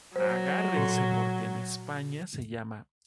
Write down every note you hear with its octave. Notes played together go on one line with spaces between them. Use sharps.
F#3 C5
A#2